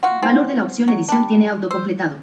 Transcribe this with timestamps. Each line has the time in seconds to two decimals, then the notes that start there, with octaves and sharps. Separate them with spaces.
0.03 F4 F#4 F#5
0.22 C4 D#4
0.88 F#3
1.08 G3 D4
1.71 C5 E6